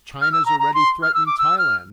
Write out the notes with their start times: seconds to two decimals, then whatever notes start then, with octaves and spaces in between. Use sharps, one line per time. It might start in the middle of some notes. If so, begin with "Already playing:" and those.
0.21 F6
0.32 E6
0.46 A#5
0.60 A#5
0.74 C6
1.02 F6
1.14 E6
1.26 D6
1.38 E6
1.58 F6